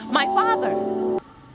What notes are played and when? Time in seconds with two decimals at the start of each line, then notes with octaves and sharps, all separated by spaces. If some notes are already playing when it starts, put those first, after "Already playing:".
Already playing: A3
0.08 F#3 C4 E4 A4
0.40 A2 G3 D4 G4
0.69 C3 F#3 A3
1.01 G3 B3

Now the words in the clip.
my father.